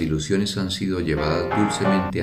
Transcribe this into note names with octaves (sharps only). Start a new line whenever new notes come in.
F3 G3
A#1 F2 D#3 G#4 F5 E6
C4 D4 F#4 D5 F5 A5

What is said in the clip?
ilusiones han sido llevadas dulcemente